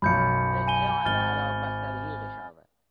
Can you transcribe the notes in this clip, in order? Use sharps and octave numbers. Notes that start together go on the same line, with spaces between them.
B1 F#2 B5 G6 C#7
G#5 D#7 G7
G#1 F6 A6 G7